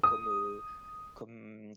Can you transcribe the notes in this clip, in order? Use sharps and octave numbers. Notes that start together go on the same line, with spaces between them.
D#6